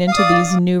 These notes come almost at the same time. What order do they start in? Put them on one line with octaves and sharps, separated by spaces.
F5 D#6 D5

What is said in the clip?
into these new